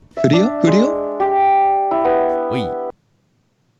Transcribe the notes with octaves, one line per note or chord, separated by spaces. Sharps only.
E5
D4
G#3
G4
E4
B3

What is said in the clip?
振るよ？振るよ？おい。